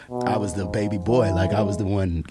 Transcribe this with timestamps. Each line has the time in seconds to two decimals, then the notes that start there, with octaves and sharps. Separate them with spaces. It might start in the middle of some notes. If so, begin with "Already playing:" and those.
0.10 B2
0.44 G#2
1.06 E3
1.50 G#3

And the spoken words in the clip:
I was the baby boy, like I was the one.